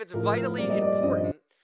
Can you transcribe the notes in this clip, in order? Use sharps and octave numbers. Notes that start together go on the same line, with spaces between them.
A2 F3 A3 A#4
A#2 G3 C4 D5
D#5
D5
G2 F3 C4 D#5